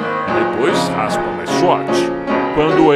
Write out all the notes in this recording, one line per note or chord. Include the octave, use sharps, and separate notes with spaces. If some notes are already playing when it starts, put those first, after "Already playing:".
Already playing: G#1 G#2 D#3 A#3
B1 A#2 G#3
F2 C#3 G#3 D#4
B1 A#2 G#3
C#3 G#3 C#4 F#4
A#2 F3 G#3 C#4
C#2 B2 G#3 C#4
F#3 C#4 F#4